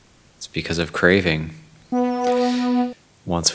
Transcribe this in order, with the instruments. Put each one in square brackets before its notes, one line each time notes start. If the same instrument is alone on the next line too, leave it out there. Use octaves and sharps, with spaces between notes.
[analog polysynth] B3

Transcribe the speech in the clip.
It's because of craving. Once